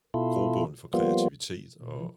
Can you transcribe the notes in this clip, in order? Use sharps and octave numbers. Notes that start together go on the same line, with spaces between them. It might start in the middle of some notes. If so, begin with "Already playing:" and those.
B2 E4 F4 A4
F3 G3 A#3 B3 F4